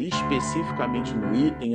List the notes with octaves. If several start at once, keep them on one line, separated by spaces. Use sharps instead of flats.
D2 C6
D2 B5
D2 B5
C3
D2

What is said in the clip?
especificamente no item,